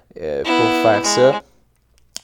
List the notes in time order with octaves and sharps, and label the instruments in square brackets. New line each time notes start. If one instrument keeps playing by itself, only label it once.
[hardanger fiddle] B3 E4
G#3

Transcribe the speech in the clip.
euh, pour faire ça.